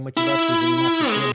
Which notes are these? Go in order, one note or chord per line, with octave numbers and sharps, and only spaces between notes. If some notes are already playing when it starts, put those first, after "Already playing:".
E4
G#3